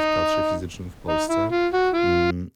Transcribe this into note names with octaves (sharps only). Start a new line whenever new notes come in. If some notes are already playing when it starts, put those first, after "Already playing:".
Already playing: D#4
D#4
E4
F4
F#4
F4